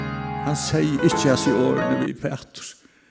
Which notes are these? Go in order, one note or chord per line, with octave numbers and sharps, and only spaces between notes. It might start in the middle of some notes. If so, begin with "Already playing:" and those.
Already playing: D#2 C#3 G#3 G#4
B4
G#2 E3 G#3 A4
B4
D#5
C#5